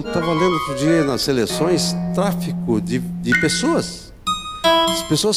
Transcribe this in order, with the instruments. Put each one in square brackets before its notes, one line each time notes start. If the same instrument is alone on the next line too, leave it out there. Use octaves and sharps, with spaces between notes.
[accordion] G#3 A#3 F6 [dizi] A#4
[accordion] C6 C#6
[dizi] B5
D#6
C#5
[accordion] D5 F#5
[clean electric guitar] F2 F#4 D#5
[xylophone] F#6 A#6 C7
[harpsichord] D#6
E4
C6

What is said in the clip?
estava lendo outro dia nas seleções tráfico de, de pessoas. As pessoas